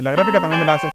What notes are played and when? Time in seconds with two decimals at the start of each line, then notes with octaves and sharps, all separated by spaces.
0.17 C4 A4 A#5 E6
0.51 G#4 C5 D5 G5 G#5
0.68 C5 C#5 G5